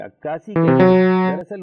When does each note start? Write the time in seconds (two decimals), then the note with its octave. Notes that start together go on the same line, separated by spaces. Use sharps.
0.56 E3
0.68 C3
0.80 F#3